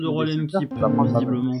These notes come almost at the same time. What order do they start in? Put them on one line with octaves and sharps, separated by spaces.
C4 A#2 D3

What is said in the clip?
de roll and keep, visiblement.